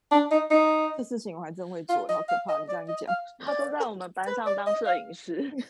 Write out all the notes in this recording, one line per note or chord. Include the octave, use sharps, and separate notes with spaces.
D4
D#4
D#4
F4
D#5
F5
D#5
D5
D#5
F5
D5
B4
D5
D#5
F5